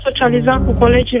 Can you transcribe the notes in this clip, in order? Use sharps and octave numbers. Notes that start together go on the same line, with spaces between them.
D3
C2 F#2 C#3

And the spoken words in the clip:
socializa cu colegii